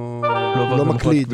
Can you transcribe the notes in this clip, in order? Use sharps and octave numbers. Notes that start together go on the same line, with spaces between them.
D5
A#4
G4